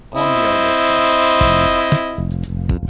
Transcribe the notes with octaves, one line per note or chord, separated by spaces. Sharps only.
C4 E4 D#5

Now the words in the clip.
on the outdoor side.